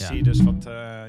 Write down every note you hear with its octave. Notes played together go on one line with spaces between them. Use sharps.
D4
B2
D#4
F#3
E3